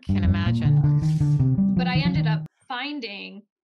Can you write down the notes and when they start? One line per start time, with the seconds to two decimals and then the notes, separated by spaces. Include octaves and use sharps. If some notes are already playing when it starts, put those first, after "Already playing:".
0.09 G2
0.24 F2
0.28 G2
0.46 A#2
0.65 D3
0.84 D3
1.02 D#3
1.21 D3
1.40 C3
1.58 G3
1.77 F3
1.95 D#3
2.05 F3
2.15 D#3